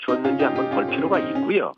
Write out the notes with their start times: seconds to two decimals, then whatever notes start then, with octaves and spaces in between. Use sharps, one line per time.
0.08 C4 D#4
0.24 C#4 F4
0.39 D#4 G4
0.56 D#4 G4
0.71 C#4 F4
0.88 C4
0.93 C#4
1.14 C4 D#4
1.35 C#4